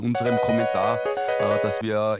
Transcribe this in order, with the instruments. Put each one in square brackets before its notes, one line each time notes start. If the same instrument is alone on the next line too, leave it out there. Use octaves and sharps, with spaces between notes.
[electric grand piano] C#5 F#5
B4 D#5
F#5
B4 D#5
B4 D#5
C#5 F#5
B4 D#5
G#4 C#5
C#5 F#5
B4 D#5
G#4 C#5
B4 D#5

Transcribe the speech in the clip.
unserem Kommentar, äh, dass wir